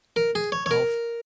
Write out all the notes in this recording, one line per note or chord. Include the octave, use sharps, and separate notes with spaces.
A#4
G#4
C#5
C#5
A#4